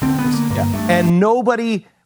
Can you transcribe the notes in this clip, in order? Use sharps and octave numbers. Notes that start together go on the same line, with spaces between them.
D3 C4
B3
D3
A#3
G2 A#3
G2 A3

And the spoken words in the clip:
embarrassing. Yeah. And nobody,